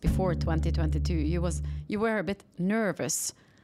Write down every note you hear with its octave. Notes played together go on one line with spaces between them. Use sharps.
D2 C#3